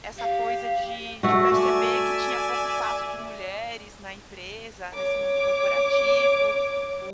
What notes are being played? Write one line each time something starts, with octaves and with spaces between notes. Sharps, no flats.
G4 F5
A3 F#4
D5 E5 G#5
C#5 D6